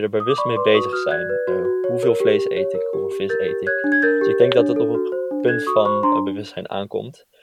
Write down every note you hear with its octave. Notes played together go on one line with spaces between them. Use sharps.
D#6
D6
D5 B5 C#6
B4 C6 D6
F#4 C#6 D#6
F#4 D#6 F6
D5 F#6 G#6
B4
F#4
F#4
C#5
A#4
G4
G4
C#5
A#4
G4
G4
A#4 G6 A6
G4
C#5 F#6 G#6
D4
G#6
A#4 G6 A6
G4
C#5
D4
A4
F#4
C5
D4
A4 F#6 G#6
F#4 C#6 D#6
C5 B5 C#6
D4 A#5 C6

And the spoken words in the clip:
er bewust mee bezig zijn. Uh, hoeveel vlees eet ik, hoeveel vis eet ik. Dus ik denk dat het op het punt van bewustzijn aankomt.